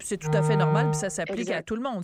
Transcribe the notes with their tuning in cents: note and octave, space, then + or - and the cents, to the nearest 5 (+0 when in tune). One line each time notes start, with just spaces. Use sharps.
D#3 -20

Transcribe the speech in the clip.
c'est tout à fait normal, puis ça s'applique à tout le monde.